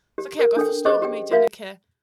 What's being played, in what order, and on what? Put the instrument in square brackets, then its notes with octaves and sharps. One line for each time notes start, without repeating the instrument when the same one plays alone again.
[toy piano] G4
A#4
D4 A4 G5
C#4 G4 G#4 C5 D#5 C#6
G4 G5
F#4 A#4 E5 F5